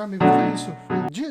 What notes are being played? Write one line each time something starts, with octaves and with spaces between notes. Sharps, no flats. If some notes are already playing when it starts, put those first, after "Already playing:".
B2 F#3 A3 D4
B2 F#3